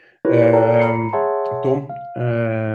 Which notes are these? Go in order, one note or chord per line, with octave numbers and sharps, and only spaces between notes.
E4 F4 G4 A#4 B4 C#5
A4 C#5 D5 G5 A5 A#5
A#5 B5 C7 C#7
G#4 C#5 E5 F#5 A5 C6
F5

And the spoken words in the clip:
Uh, Tom,